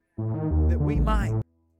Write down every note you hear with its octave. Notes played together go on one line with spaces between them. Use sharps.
A2
D#3
D#2
D3
A#1
G#1
A2